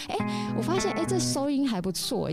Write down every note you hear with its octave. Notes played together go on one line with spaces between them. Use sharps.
B2 G#3 G#4
B2
G#3 A3 A4
B2